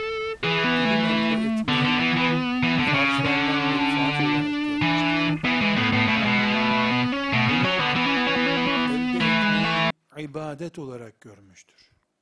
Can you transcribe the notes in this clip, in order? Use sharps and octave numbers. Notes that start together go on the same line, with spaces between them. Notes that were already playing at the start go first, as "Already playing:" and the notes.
Already playing: A4
E3 G#4
B3
A3
D3 B3
D3
E3
E3
E3
D3
D4
C#3 C#4
D3
D4
E3
E3 B3
E3 G#3
A2 B3
A2 B3
B2 A3
C#3
B2 G#3
G#3
A3
A3
B3
C#4
B2 A3
C#3 B3
F#3 C#4
D3 B3
E3 B3
C#4
B3
C#4
B3
C#4
B3
C#4
B3
E3 A3
G#3
A3